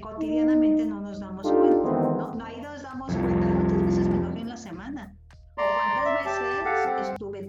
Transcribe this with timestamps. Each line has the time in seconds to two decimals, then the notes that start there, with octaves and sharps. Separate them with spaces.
0.19 D#4
1.44 D4 D#4 F4 G4 A4
1.83 D#3 E3 G#3 B3 C4
3.09 C2 F2
5.58 D5 A#5 C6
6.06 E5
6.26 G4 A5
6.65 G4 A4 F5 F#5
6.85 C4